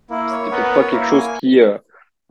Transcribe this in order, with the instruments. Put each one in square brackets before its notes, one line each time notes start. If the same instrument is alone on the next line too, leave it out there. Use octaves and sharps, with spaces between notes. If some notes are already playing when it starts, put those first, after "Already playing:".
[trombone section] A#3 [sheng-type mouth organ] E4
[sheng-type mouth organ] C#5
[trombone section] B3 [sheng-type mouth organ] A#4
[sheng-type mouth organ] C#5
[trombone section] A#3 [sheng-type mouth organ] E4
[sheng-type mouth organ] G#5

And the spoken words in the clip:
c'était peut-être pas quelque chose qui euh,